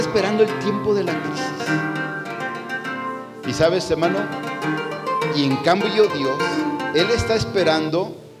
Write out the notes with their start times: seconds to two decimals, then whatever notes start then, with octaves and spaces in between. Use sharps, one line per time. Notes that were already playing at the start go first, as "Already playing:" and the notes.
Already playing: F2 C3 D#3
0.18 A#3
0.48 F2 C3
1.07 G2 D#3 G3 A#3
1.37 C4
1.60 A#3
1.66 G2 D#3 G3 C4
1.95 C4
2.25 G3 A#3
2.30 A#2
2.40 C4
2.55 A#3
2.69 C4
2.84 A#2 G3 C4
3.43 G2 D3 G3
4.03 G2 D3 G3 C4
4.17 A#3
4.32 C4
4.43 A#3
4.47 C4
4.62 F2 D#3 G3 G#4
4.77 A#4
4.91 D5
5.06 C5
5.21 F2 D#3 A#4
5.51 G#4
5.80 F3 A#4
5.85 G2
6.03 D5
6.10 C5
6.24 C5
6.39 F3 A#4
6.43 G2
6.52 D#4
6.59 D4
6.79 C4
6.98 A#2 G3 A#3
7.58 A#2 G3